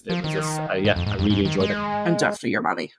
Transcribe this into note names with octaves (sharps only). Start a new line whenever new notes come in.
F3
D#3
G#2
F2
G#2
F2
G#2
D#3
G#3